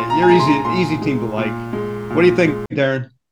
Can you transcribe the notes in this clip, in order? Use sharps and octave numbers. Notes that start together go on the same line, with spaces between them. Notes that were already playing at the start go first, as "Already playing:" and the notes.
Already playing: A#2 C6
A#5
G#5
G#3 A#5
C6
A#5
A#2 C6
G#3
A#2
G#3
A#2
G#3